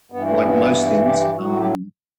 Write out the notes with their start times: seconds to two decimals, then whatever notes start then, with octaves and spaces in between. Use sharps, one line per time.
0.12 G2 E3 B3
0.27 A3
0.43 B3
1.05 G4
1.21 G4
1.36 A2 F#3 F#4
1.58 G4